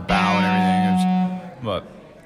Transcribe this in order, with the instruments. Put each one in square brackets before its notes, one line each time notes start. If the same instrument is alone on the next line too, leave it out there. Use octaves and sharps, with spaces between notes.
[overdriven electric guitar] F#3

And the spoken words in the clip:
bow and everything. It was, but